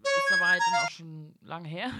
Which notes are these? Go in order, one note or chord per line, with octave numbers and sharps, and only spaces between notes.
C#5
G#6
G#6
A#5
F5